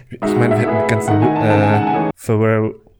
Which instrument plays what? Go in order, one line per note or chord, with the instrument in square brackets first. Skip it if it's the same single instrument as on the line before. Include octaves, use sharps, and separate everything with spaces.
[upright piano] G#3 D#4 F#4 [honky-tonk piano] E5
[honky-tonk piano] F#5
E5
[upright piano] A3 E4 G#4 B4
[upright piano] D#3 A3 D#4 [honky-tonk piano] F#5
[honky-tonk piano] G#5
A5
[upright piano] C#3 G#3 D#4 A4 [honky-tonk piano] A5
[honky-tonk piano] G#5
F#5
G#5
[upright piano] E3 A3 D#4 G#4 C#5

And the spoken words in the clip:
Ich meine, wir hätten die ganzen äh, Pharrell,